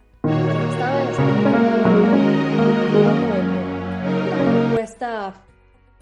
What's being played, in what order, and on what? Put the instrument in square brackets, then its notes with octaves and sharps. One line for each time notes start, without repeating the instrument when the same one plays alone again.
[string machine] A#2 A#3 F#4 C#5 [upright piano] D#3
[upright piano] C#3 [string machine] G#3 F#4 A#4
[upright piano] C#4
A#3
F#3
G#3
A#3
[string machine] D#3 G#3 F#4 A#4 D#5 [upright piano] C#4
[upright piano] A#3
G#3
[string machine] F#2 F#3 C#4 [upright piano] A#3
[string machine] C#3 F#3 D#4 A#4
[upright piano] C#4
A#3